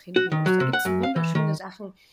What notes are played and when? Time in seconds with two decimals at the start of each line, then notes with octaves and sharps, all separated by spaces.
0.16 F#4
0.32 D#3
0.46 F#3
0.60 C3
0.73 F#5
0.85 F#2
1.03 F5
1.16 E3
1.35 D#3